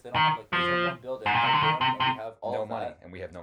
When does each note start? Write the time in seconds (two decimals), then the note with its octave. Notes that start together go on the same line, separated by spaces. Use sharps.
0.16 D#3
0.53 F3
1.26 G#2
1.35 A#2
1.44 C3
1.54 D3
1.62 D#3
1.81 C3
2.00 C3